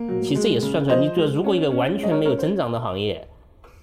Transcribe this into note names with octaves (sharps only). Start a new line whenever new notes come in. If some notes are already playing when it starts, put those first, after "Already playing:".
Already playing: A#3
F#3
G#3
C#3
F3 C5 D#5
G#3
C#4
C#4
G#3
D#5
A#4 C#5
C#4 A#4 C#5
C5